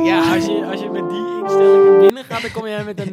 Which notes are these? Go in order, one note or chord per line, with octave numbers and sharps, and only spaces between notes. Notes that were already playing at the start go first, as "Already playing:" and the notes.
Already playing: E4
D3 F3 A3 C4
F4
D3 G3 D4 G4